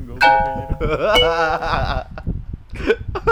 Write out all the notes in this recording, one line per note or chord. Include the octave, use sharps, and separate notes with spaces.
C5 E5 G#5 A#5 F#6 G6
B4 C#7 F#7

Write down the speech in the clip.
Goblok aja